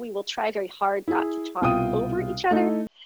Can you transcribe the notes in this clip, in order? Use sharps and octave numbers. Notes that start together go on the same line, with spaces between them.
E4 G#4
C2 B2 F4 G5 D#6 D#7
A3 D#4 E4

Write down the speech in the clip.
We will try very hard not to talk over each other,